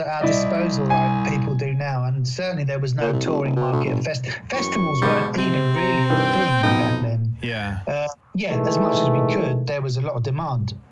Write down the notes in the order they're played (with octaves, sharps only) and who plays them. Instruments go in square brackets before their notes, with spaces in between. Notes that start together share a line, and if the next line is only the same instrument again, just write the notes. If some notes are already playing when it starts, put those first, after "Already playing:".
[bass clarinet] C2 [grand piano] E4 D5 D#5
[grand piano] G#5
[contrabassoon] A#2
C2
F1
D#1
B2
D2
G1
[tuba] F#2 [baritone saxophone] E3 [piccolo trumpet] C#6
[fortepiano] B1 G#2 G#3 [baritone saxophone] G3
[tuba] C3 [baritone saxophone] C4
[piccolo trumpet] A#5
[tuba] G2 [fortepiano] D#3 E3 [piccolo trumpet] G5
[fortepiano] B1 B2 [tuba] F2 [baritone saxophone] D#4
[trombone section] D#3 E3 G#3 A3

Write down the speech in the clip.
at our disposal like people do now, and certainly there was no touring market. Fest- festivals weren't even really a thing back then. Yeah. Uh, yeah, as much as we could, there was a lot of demand